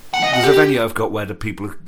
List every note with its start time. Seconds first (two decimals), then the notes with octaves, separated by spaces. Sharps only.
0.14 F#5
0.24 D#5
0.33 F#5
0.43 G4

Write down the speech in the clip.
There's a venue I've got where the people